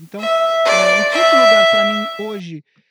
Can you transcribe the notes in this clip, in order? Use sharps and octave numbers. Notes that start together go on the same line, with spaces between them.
E5
D5
E5